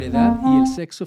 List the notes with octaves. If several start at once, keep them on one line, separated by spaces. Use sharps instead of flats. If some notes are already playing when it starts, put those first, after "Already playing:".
Already playing: F2
A#3
C4